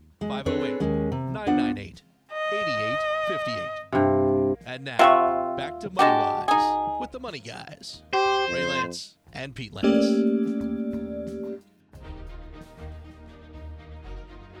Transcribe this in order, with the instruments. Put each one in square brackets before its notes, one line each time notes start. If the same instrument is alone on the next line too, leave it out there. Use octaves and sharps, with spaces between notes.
[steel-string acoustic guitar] G#3
C4 D4 G#4 A4 B4 C#5
D#2 G#3 C#4
C3
B3 D4 F4 C5 F#5
[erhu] D#5
[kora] G2 C3
[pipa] C3 C4 C#6 [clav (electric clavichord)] F4 E5 F#5
[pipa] G#3 D4 G4 [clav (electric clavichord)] F#4 A5
[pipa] D#4 G#4
[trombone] G4 [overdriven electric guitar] C5
[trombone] F2
[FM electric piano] A3 A#3 C#4 G4 D5